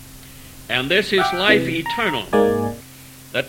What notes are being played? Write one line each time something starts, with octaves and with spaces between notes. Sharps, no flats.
E5 F#5 G5 D6
C3 E3
A#5
G#2 G#3 A#3 D5 G#5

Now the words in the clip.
And this is life eternal, that